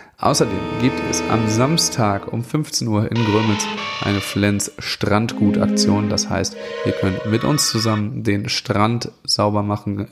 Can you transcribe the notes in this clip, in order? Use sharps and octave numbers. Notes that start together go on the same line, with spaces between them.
E2 D#4 A4
A#4 B4
G#3 A4
C#5 D5
G#3 C4
A#4 B4 C#5 D#5 C6 F#6
C#6 D#6 E6 F#6 A6 A#6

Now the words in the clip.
Außerdem gibt es am Samstag um 15 Uhr in Grömitz eine Flens Strandgut Aktion. Das heißt, ihr könnt mit uns zusammen den Strand sauber machen.